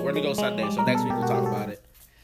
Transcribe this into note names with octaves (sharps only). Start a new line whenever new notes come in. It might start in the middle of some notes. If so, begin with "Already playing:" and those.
Already playing: F3 G#3 C#5
G#3
G#3
G3 D5
A#4
B2
A4
B2 G4
F#4
G3 G4
A4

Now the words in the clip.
We're gonna go Sunday. So next week we'll talk about it.